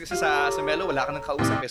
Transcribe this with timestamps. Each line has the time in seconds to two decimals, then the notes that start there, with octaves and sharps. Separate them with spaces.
0.11 F4 G4
0.32 A4 C#5 A#5
1.39 D#2 A2 C3 E4 D5 D6 D#6